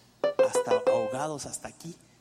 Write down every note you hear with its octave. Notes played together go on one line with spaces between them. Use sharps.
D5
C5
B4
B4
C5